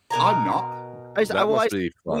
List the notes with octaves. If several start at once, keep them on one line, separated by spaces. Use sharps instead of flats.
B2 A#4 G#5 A#5